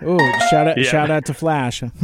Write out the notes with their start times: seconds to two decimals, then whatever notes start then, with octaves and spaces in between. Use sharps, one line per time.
0.19 A#5
0.26 C#5
0.33 A#5
0.41 F5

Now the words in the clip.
Oh, shout out! Yeah. Shout out to Flash.